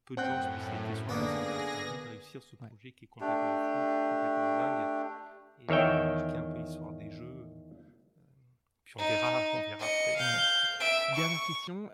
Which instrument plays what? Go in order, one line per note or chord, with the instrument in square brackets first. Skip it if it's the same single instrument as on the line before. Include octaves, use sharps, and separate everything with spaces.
[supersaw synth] F#2 A2 [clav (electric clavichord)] C4 [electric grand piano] F#5 G5 F#6
[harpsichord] D3 A#3 B3 [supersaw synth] G#4 A#6
[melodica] A3 D4 G4
[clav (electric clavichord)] E2 D#3 C#5 E5 G5
[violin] D#4
D#5 C#7
F5 G6
E5 D7
C#6